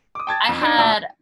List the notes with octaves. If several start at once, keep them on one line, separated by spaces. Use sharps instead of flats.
D6 D#6
G5 A5 G#6 A6
F2 E7
D4 D#4
D2 A#2 D5 A#5 B5 E6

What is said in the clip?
I had